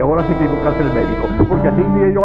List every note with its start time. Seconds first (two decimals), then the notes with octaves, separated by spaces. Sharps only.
0.18 F2 D3 D#3 E4
1.52 G#2 C#3 G3 D4